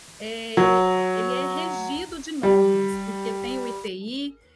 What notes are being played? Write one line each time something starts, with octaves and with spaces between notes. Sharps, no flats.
F#3
G3